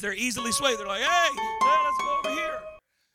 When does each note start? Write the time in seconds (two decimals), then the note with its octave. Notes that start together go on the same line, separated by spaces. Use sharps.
0.38 C#5
1.07 C#6
1.37 A4
1.61 C6
1.99 C#6
2.24 D#5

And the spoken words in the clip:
They're easily swayed. They're like, hey, uh, let's go over here.